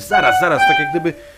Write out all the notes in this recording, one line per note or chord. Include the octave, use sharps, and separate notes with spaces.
F#5
G5